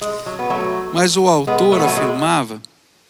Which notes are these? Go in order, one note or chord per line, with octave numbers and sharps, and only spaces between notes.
G#3
F#3
B3
F#3 A3
G#3 B3
A3
B3
F#3 A3
G#3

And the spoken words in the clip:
Mas o autor afirmava